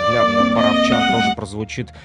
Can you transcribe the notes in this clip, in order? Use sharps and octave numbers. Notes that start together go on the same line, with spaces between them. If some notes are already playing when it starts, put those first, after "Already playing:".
Already playing: D5
A#3
C4
D#5
A3 F#5
G3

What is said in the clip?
для боровчан тоже прозвучит